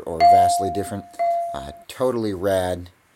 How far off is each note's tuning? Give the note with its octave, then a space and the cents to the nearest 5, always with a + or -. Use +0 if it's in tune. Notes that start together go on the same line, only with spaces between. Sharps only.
F5 +0
F5 -35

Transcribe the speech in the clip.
or vastly different. Uh, totally rad